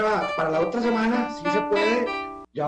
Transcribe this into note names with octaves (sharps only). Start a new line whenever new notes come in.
D5
G4
E4
D4
D4
E4
G4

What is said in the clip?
va para la otra semana, si se puede, ya